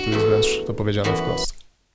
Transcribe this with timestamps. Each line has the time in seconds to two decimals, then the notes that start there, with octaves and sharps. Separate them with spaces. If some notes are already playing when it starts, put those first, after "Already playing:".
Already playing: D4 F#4
0.12 E2 E3 A3
1.04 F#2 E3 B3 F#4 B4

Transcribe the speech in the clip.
Tu jest wręcz to powiedziane wprost.